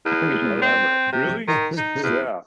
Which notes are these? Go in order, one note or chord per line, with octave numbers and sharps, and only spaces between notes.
E2
C4
C3
D#3
D#4
E2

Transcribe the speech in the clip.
I mean, Uh, never. Really? yeah.